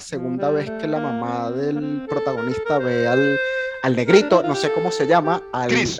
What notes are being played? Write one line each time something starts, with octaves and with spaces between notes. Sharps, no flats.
F3
G3
A3
A#3
C4
A#3
C4
A4
A#4
A4
A#4
C5
A#4
D4
E4
F4
G4
A4
G4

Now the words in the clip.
segunda vez que la mamá del protagonista ve al, al negrito, no sé cómo se llama, al, Chris.